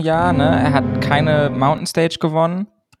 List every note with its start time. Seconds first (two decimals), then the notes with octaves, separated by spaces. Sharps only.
0.12 F1 A#1 G2 B3 C4
0.77 G1 A2 C3 G#3 B3 C4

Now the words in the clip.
Jahr. Ne? Er hat keine Mountain Stage gewonnen.